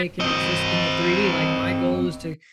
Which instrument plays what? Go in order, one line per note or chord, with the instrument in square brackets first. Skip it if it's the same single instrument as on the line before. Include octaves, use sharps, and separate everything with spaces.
[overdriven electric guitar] C4 D#5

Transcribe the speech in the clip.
it can exist in the 3d like my goal is to